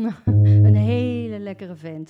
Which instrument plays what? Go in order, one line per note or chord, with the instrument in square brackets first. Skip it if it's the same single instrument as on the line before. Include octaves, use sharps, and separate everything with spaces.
[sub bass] G#2